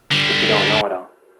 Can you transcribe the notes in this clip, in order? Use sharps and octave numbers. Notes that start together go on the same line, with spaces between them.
D3 G3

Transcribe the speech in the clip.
that you don't know at all.